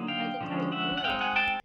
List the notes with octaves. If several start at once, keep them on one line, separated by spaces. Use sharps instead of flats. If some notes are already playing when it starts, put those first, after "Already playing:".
Already playing: D3 F#3 A#3 D#4
F5 G5
D3 F3 G#3 C#4
E5 F#5
F#5
G#3 C4 D#4 F5 G5
F#5 G#5
G5 A5